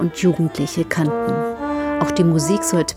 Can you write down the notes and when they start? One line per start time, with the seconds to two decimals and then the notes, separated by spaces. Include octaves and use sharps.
1.05 A#3
1.58 D4
2.36 E4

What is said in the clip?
und Jugendliche kannten. Auch die Musik sollte